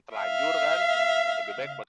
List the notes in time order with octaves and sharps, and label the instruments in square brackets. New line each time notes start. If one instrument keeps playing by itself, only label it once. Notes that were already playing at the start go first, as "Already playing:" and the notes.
[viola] E5 F5